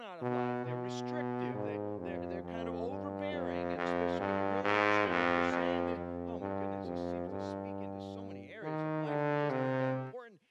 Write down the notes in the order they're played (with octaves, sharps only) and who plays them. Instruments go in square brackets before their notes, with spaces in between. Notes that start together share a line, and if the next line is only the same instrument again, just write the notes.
[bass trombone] B2
B2
G#2
F2
F2
G2
F2
F2
G2
G#2
F2
F2
F2
G2
F2
G2
D#3
D3
C3